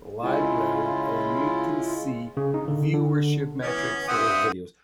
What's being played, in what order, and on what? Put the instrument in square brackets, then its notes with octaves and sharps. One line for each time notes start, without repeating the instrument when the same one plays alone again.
[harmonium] C#3 G#3 C#4 E4 F4
[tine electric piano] C#3
D#4
D3
D3
[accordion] E3 B3 [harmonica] C#4
[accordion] G2 E5 F#5 [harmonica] C4 D#6